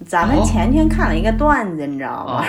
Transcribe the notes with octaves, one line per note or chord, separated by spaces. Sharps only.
F1 A3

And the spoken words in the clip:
咱们哦前天看了一个段子，你知道吗？